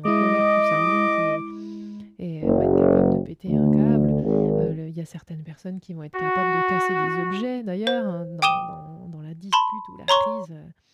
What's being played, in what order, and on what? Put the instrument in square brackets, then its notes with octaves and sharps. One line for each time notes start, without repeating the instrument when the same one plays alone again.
[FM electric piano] G#3 E4 [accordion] D#5 [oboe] D6
[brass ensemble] F#1
D2
G#1
[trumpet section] F#4
[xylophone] C5
G5 D6 D#6 D#7 E7 G7
A5 B5 C6
C#5 A#5 C6 C#6